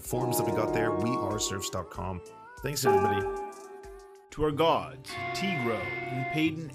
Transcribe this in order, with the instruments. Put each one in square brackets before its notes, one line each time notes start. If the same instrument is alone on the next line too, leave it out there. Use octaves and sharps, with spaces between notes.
[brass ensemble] D3 F#4 A#4 [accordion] F#3 D#4 [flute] F4 [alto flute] G#5
[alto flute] C#6
[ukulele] G4 G#5
[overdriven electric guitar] F4 F#4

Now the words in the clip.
forms that we got there, weareserfs.com. Thanks everybody. To our gods, Tigro and Payton